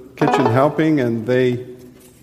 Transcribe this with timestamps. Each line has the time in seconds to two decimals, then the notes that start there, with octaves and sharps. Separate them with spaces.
0.21 A#3
0.27 B3
0.33 G#4
0.39 E4
0.45 A4